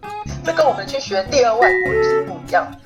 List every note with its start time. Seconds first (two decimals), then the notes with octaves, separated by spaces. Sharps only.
1.61 F#4 A#6 B6
1.90 A4